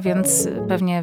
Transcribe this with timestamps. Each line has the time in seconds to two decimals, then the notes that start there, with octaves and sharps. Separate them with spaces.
0.06 E3 D#5
0.17 C#5
0.22 C#3
0.29 B4
0.39 F#3 A4
0.57 A2 G#4